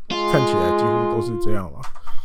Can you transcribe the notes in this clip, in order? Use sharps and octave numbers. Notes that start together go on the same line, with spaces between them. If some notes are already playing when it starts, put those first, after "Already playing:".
G#3 F4